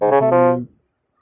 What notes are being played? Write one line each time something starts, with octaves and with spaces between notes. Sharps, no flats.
G#2
C#3
A3
F3